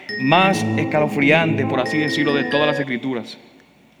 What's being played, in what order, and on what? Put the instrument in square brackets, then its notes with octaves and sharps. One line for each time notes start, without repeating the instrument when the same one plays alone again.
[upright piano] G#3 [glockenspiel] A#6
[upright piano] E3
A2
C4
G#3
E3
A2
C4
[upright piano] A4 [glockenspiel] A#6
[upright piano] E4 [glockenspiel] A#6
[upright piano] B3 [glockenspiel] A6
[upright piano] C#5 [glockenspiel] G#6